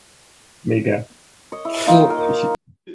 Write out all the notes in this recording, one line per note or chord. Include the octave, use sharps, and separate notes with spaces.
C#5 D#5
E4
D#3 A#3 D#4 F4
A#4